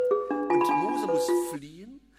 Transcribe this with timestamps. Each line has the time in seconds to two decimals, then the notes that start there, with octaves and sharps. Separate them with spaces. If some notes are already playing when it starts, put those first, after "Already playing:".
Already playing: B4
0.11 G#4
0.31 D4
0.50 F4 G#5
0.61 B5
0.69 D4 G#5
0.89 D4
1.08 B4
1.28 F4